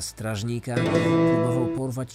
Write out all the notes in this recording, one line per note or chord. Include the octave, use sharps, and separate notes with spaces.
E3
G2
E3